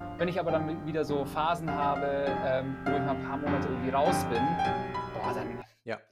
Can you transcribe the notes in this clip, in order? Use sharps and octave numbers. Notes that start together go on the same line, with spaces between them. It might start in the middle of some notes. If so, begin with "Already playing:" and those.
Already playing: G1 G2 F3 F5
D#5
G1 G2 F3 G5
F2 D3 G3
F2 D3 G3 F5
D#5
F5
F2 C3 G3 G#5
F2 C3 G3 F5
G1 F2 D3 G3
G1 F2 D3 G3 G5
G#5
G5
B1 B2 G3 G#5
B5
B1 B2 G3 B5